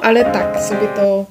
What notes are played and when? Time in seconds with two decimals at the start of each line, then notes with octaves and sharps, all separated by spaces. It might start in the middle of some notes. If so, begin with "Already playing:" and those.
0.20 D#5
0.24 D3 G#3 C4 F5
0.40 D#5
0.56 D#5
0.71 G#3 C4 G4 D5